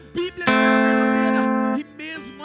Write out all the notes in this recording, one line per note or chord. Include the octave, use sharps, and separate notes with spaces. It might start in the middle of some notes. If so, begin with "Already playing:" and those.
A3 C4